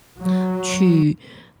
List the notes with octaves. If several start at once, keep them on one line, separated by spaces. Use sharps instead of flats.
F#3